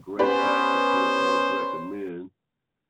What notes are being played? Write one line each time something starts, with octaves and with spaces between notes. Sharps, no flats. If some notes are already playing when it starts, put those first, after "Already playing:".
B3 C#4 G4 B4 C5 D5